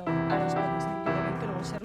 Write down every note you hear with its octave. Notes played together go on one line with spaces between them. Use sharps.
F#1 E2 C3 E3 E4
D4 F#4
E4 G4
F#1 E2 C3 E3 E4